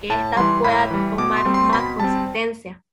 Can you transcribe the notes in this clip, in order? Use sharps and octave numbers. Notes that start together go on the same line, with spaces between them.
A2 A5
E3 G3 C6
A2 B5
E3 G3
B2 D6
C6
G3 C4
C6
B2 B5
G3 C4 A5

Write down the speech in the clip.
que ésta pueda tomar más consistencia.